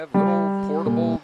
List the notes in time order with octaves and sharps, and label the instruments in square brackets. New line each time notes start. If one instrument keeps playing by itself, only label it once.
[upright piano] G3
A#2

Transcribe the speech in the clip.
have little portable